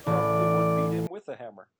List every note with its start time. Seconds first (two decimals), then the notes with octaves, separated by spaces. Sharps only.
0.06 A1 D5